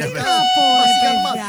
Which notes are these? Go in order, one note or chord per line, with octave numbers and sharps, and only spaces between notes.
F#5